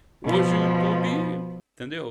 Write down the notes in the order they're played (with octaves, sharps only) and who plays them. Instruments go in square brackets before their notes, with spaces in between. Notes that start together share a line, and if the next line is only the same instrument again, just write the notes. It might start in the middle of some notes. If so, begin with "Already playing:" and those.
[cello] B2 F3